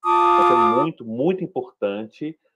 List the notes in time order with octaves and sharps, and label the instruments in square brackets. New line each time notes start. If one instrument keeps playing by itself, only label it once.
[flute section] F4 A5 D6 D#6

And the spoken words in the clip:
Então, isso é muito, muito importante